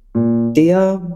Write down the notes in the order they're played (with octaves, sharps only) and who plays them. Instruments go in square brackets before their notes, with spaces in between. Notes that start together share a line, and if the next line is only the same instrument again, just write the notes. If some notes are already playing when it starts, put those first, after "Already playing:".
[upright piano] A#2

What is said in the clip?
der